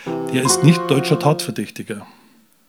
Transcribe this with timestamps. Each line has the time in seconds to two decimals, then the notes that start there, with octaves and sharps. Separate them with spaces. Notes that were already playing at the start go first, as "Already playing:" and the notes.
0.06 C3 E3
0.45 F3 F#4 C6